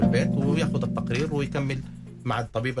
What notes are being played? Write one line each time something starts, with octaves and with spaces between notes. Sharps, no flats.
B2 F3 G3 A#3